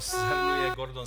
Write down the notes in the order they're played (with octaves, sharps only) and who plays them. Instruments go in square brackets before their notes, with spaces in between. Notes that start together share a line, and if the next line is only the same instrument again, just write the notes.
[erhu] F#4